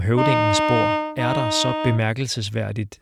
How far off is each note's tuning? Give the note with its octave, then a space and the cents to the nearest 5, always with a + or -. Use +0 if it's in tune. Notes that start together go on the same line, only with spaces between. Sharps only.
D#4 -25
D#4 +0